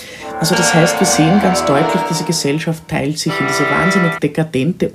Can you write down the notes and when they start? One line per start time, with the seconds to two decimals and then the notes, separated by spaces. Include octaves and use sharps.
0.21 A2 C4 D4
0.53 A#3 D5 F5 F#5
1.00 E2
1.41 F#3 G#3 E4
1.77 D3 A#4
3.28 D3 E3 G3